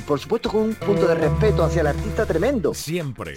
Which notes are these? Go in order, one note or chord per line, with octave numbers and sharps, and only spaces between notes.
E3
D2 D#3